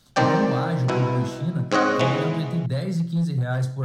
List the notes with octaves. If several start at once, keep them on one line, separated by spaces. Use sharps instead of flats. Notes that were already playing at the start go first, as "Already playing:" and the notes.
C2 D#3 C4 D5 G5
C2 B2 E4
G#2 C4 C#5 D#5 F#5
E3 G#3 B3